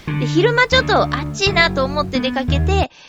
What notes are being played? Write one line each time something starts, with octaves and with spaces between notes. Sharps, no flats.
D3
D2
F#1
B3
D#2